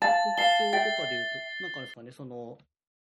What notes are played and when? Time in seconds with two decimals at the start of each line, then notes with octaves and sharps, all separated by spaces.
0.02 F5 A5 A6
0.38 F5 A5 C7 G7
0.73 E5 G5 A6